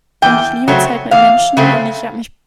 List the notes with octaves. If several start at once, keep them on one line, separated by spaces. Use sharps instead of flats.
E2 G5
C#3 F#3 A3 C4
E2 F5
C#3 F#3 A3 C4